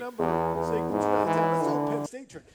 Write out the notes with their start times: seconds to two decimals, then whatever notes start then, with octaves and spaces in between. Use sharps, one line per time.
0.19 E2
0.56 E2
0.90 G#2
1.26 E3
1.62 D3